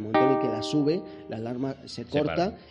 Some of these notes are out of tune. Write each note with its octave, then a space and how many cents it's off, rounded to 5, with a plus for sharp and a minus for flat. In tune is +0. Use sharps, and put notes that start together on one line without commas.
D#4 +0 G4 +0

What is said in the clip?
momento en el que la sube, la alarma se corta para.